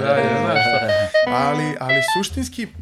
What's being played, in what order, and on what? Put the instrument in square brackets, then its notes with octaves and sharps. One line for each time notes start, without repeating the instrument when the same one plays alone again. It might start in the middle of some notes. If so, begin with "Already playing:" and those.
[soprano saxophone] A#3
F#5
D#5
D#5
B3
E5
A5